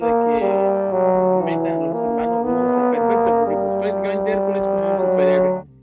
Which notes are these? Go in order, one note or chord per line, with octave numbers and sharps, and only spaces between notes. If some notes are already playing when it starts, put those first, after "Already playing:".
Already playing: A#3
G3
F#3
E3
A#3
B3
A#3
G3
F#3